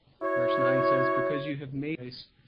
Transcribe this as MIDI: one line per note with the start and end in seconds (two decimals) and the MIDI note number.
0.22 1.50 64
0.22 1.50 66
0.22 1.50 73